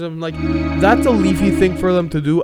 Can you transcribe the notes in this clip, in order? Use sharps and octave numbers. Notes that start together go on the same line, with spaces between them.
D#2 C#4 D#4 E4 D#6 C#7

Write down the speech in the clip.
of like, that's a leafy thing for them to do.